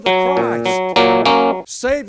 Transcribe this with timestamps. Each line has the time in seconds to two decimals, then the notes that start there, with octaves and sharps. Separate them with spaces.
0.06 F#3
0.37 A#2
0.66 F#3
0.96 A#2 F#3 A#3
1.25 F#3 A#3 C#4